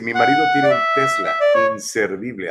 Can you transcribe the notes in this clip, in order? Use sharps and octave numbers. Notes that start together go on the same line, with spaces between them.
F#5
D5
E5
E5
D5
C#5